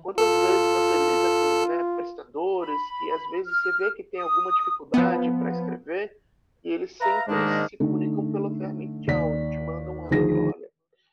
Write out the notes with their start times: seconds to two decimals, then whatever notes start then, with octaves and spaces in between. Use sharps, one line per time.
0.18 F4 A4
2.59 B5
3.46 F6
4.15 D#6
4.94 F3 B3
7.01 B4 E5 F5 A#5
7.28 G#2 D#3 G#3 A#3 D4 D#4
7.80 D3 A3 D#4
9.07 D#2 D5 B6
10.10 D2 D#3 F3 G#4 A#6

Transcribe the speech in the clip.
Quantas vezes você lida com né, prestadores que às vezes você vê que tem alguma dificuldade para escrever e eles sempre se comunicam pela ferramenta de áudio, te mandam um áudio, olha,